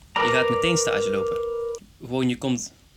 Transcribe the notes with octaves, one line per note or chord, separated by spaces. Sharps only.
A#4 B4 D5 A#5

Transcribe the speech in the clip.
je gaat meteen stage lopen. Gewoon, je komt